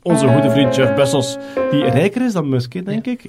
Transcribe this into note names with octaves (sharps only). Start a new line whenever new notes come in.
A3
C#4
C#4
C4
C#4
C4
A#3